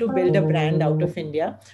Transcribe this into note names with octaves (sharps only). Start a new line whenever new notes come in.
C4
D#3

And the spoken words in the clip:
to build a brand out of india